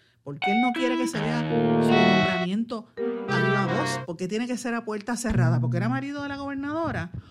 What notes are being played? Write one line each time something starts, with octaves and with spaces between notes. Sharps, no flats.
F#5
E4
D#2
A#2 A3 A#3
F#4 E5
G3 A#3 B3 A#4
C3 G#3 E4 G4 A4
G2 A#3 F#4 C5
B2 A#3